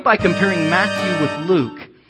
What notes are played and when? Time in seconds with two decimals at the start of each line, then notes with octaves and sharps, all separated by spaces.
0.19 G#2 G3 A3 D5 D#5 A#5 G6
0.96 D4 F#4 A4